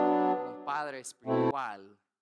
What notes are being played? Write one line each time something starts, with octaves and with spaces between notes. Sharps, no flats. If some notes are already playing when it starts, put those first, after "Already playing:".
Already playing: F#3 B3 D4
B2 A3 C4 E4